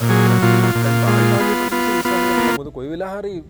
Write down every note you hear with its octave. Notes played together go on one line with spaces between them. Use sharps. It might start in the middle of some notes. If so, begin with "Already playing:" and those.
Already playing: A#2
F#3 G#4
A#2 F4
F4
A#2
F4
G#3 F4
B3
B3 F4
B3 F4
A#3